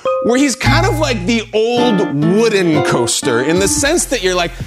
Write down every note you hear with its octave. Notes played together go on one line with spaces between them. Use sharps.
C5 D#6
G#1 A#2 G#5 C7
D#3 F3 D4 F4 D#5 A5
E3 A3
B3 F4 B4 C5 F#5
D4 D#4